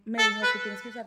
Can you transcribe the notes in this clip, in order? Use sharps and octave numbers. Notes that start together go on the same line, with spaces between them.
A4
B4